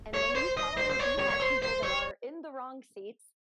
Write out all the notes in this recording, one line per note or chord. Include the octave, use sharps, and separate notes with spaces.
C#5
C5
D#5
C5
C5
C#5
C#5
C#5
C5
C5
C#5